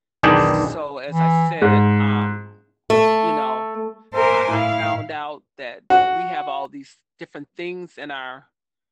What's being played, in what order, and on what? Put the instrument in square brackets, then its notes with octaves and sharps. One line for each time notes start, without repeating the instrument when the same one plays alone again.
[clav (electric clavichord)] B1 E2 D#3 D4 G#4 G5
[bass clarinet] E3
[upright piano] G#2
[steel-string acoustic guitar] A3
[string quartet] A#4 C5 E5 G#5 C6 D6
A2 E4 F5
[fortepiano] F#4